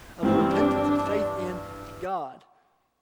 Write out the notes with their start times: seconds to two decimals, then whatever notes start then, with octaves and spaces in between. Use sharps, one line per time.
0.23 G2 E3 G3 C4
0.52 D4
0.81 D4